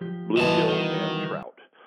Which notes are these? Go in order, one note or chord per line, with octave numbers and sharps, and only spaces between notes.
F3 G4
B2 D#3 E3 G3 B3 A5
D#3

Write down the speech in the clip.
bluegill, and trout.